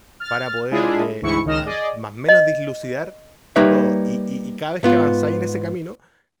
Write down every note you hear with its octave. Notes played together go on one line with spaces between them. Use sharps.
F6 A6
G#3 D4 E4 F4 G#4
D2 G#2 E3 E4 C#6 C#7
C#2 D#3 D#5 F6 A#6 E7
G#4 D5 D#5
D#5
G3 A#3 D#4 B4 C#5 E5
G#2 B3 F4